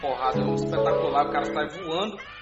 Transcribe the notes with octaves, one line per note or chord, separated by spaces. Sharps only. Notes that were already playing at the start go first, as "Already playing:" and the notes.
A4
C#3 G#3 D4 G#4 B4
E4 G#4
E4
A4 C#5
B4 D5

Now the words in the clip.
porrada espetacular, o cara sai voando.